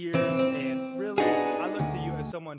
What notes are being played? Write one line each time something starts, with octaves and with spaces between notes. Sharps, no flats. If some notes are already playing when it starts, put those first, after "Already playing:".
E3 C4
C4
B3 D4 D#4 F#4 G#4
D2